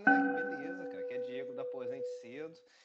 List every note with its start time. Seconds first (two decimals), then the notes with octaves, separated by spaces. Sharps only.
0.07 C#4 B4